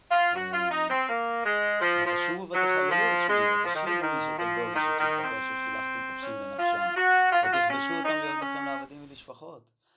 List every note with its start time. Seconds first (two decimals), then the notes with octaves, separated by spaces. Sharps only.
0.10 F4
0.34 F#4
0.53 F4
0.70 D#4
0.89 C4
1.08 A#3
1.44 G#3
1.81 F3
2.06 F3
2.54 F#3
2.91 F3
3.28 G#3
3.64 F3
3.74 D#3
3.85 F3
4.01 D#3
4.37 F3
4.75 D#3
4.98 D#3
5.24 C4
6.21 C#4
6.59 F4
6.95 F#4
7.32 F4
7.43 F#4
7.53 F4
7.69 C#4
8.05 D#4
8.41 C#4